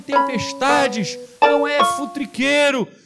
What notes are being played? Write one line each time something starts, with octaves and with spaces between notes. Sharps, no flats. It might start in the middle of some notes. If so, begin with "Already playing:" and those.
C#4 B5
B3
A#4 D5 A5
F4 C#6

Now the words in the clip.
tempestades, não é futriqueiro,